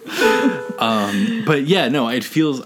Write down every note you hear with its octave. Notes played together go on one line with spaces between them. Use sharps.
G#4 A4 B4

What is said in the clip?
um, But yeah, no, it feels.